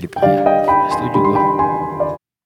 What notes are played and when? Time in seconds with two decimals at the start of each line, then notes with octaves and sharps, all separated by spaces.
0.16 G5
0.22 D3 G3 D5 F5
0.46 D#5 G5
0.68 G5 B5
0.91 G#5 C6
1.14 D3 G3 B5
1.25 C6
1.35 G5 B5
1.59 G#5 C6
2.00 D5